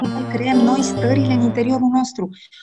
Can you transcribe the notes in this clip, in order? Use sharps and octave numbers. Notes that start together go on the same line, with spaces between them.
A#2 A#3
G3 C#4 A4 C5
F2 G3 E5
A2 G3